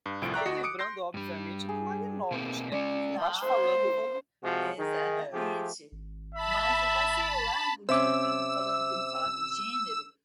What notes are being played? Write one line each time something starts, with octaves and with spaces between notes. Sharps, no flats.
G2
C2 A2 F3 D7
D5 E5 G5 A#5 C#6 F#6
D2 F#4 D#5 C#7
D6 D#6 C#7 D7
C6 G6 A#6 C7
G2 G3
G#4
B2 A#3 C4
G#3 C#4 D5
C5
C3 F3 G#3 F#4
D#3 D#4 G#4
F3 A3 F4 G4 G#4
G#1
E5 A5 B5
C3 C#4 C5 E5 D6 E6